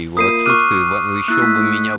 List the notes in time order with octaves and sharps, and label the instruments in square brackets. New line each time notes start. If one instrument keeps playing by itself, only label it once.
[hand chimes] A#3 F4 A#4 [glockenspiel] D#6 C7 D#7
[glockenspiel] C#6 D#7 [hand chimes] D6 F6 F#6
[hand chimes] A#3 E4 E6 [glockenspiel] F#6
[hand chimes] A3 B6